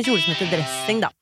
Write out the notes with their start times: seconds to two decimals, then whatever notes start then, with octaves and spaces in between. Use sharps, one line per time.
0.05 E4
0.31 D#4 G4
0.45 C3